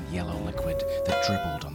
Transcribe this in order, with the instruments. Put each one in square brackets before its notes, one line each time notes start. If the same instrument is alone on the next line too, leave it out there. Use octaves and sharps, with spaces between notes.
[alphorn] G#2
C#5
[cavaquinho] B4 F5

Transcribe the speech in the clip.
yellow liquid that dribbled on